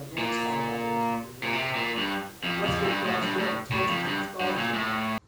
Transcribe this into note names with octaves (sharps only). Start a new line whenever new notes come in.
A#2
A#2
C3
A#2
G2
F2
F2
A2
G2
A2
G2
A2
A2
F2
G2
G2
A#2
A2